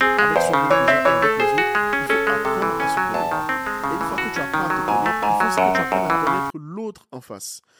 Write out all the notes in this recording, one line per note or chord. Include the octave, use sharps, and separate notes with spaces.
C4 G#4
G#3
E2 C5
C#3
E3 C#5
C4 E5
E3 C#5
A3 A4
G#4 C5
F#4
G#3
C#4
C#4 A4
G#3
C3 A4
E3
C#4 G#5
F#3
E2 A5
D#3
C4
G#3
C#3
E3
F#4
C#4
D#3
F#3
G#2 G#5
A3
G#2 G#5
F#3
F#2 F#5
C4
F#2
E3
C#3